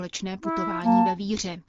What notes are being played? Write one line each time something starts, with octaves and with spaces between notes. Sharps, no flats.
E4
A#3 A5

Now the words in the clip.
společné putování ve víře.